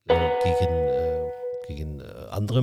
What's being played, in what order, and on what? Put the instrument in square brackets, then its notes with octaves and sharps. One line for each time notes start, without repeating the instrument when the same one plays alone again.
[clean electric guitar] B4 F#5 A#5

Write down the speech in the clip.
gegen, gegen andere